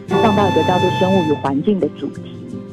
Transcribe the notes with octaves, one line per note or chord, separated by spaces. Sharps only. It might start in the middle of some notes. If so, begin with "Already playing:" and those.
G2 C3 D#3 E3 G3 F#4 A5